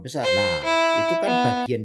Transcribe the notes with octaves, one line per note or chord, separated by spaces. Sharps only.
C5
E4
B3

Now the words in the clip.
besar. Nah, itu kan bagian